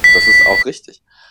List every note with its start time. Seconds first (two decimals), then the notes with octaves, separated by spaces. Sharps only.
0.04 B6